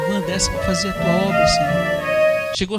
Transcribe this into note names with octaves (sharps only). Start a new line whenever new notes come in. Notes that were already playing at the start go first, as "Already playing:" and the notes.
Already playing: A#4 C5
F#2 D3 F3 B4 C#5
D5 E5
D2 C3 E3 A3 D5 E5
D#5 F5
D#2 D3 F3 D5 E5
C#5 D#5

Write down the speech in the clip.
van dessa para fazer a tua obra, Senhor. Chegou